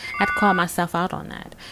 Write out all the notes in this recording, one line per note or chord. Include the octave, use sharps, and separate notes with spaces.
D6 F#6 C7 C#7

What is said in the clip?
I had to call myself out on that.